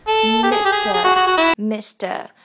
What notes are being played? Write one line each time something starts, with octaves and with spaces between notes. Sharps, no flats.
A4
G4
G#4
G4
G#4
G#4
F#4
F#4
F#4
E4